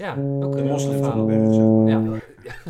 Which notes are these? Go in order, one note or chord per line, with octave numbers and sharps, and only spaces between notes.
C#3
A2